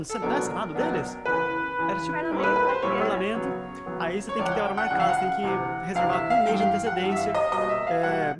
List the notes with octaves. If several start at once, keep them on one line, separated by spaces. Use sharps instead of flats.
A4
C#2 B2 F#3 B3 D4 A#4
C#2 B2 F#3 B3 D4
E2 C#3 E3 B4
E2 C#3 E3
A#2 G3 C4 E4 A#4
B4
B4
C5
A#2 G3 C4 E4 C#5
C#3 F#3 B3
C#3 F#3 B3
C#5
C#2 C#3 F3 D5
F#5
G5
G5
F#5
C#2 C#3 F3 F#5
F5
F#5
D2 C3 E3
D2 C3 E3 F5
E5
F5
G2 E3 G3 G5
F5
F#5
G2 E3 G3
E5
F5
D#5
B2 G3 A#3 D#5
E5
F5
B2 G3 A#3 F#5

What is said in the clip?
Não é Senado deles? Era tipo. Parlamento, acho que Parlamento. Era. Aí você tem que ter hora marcada, você tem que reservar com um mês de antecedência. É,